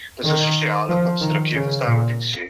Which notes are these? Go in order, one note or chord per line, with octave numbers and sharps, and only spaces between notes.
D#3
F3
D#3
C#3
A#2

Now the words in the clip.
Dis 'n sosiale konstruksie verstaan wat ek sê?